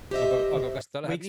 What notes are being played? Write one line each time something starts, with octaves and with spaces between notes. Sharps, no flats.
G4 C5 D#5 E5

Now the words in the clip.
aga, aga kas ta läheb Võiks...